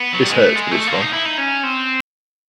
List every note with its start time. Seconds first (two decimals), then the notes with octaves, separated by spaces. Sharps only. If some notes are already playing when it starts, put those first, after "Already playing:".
Already playing: B3
0.13 F#3
0.21 G3
0.30 G#3
0.38 A3
0.55 G#3
0.71 A3
0.88 A#3
0.96 D4
1.01 D#4
1.13 E4
1.26 D#4
1.38 C#4
1.63 C4